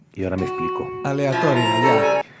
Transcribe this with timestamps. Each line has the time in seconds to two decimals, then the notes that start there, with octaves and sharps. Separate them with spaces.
0.38 F#4
1.31 B2 F3 E4
1.54 A#5
1.82 C#3 G3 A4
2.01 G#5